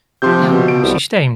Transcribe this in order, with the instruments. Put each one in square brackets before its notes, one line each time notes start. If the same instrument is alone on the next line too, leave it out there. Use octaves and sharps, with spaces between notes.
[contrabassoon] C3 [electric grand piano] F3 C6 G6
[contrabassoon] B2
[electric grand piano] D7
[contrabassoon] C2